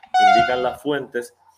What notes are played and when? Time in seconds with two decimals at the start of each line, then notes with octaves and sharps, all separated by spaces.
0.14 F#5
0.27 F5